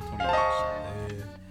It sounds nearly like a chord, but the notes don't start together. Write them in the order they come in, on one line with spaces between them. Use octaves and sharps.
F5 C5 A5 D#5 C#6